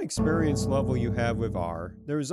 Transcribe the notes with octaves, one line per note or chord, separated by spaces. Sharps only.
B1 G2 A3